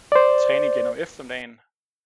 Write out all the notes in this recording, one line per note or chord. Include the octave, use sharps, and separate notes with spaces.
C5 D5